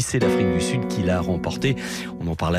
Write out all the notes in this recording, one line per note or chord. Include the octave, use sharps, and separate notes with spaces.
F#3 A#3 B3